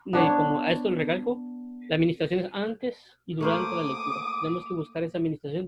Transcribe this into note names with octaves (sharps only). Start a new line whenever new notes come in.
B3 D4 C#5
A3 A#3 C5 D6 D#6